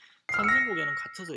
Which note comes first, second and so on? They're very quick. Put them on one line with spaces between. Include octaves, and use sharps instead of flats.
C7 F6 E6 C#7 A#6